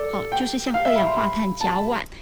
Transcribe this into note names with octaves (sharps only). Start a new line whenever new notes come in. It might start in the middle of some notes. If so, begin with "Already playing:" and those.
Already playing: A4 D5
G5
F5
E5
B5
C6
B5
A5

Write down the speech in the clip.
好，就是像二氧化碳、甲烷，